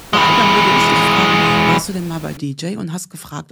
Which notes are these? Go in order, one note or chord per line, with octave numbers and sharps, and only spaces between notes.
E3 G#3